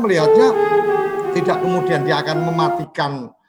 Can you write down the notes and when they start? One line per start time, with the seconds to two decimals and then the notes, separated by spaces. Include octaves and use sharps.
0.17 A4
0.53 G#4
0.89 G4
1.25 F#4
2.31 F4